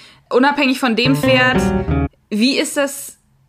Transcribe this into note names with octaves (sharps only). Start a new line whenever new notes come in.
D3
B2 C4
D#1 B1 F#3 G3
D#2 C#3